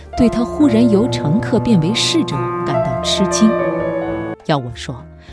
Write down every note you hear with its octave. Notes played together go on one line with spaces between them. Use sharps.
F5
F3 E5
A#2
B2
B2
F3
F3
F5
F3 E5
D#5
F3
D5
D#5
D5
E3 C#5
C#5
A2 F#5